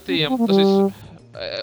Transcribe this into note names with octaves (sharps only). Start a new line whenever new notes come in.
C#4
D#3
C4
A#3
G3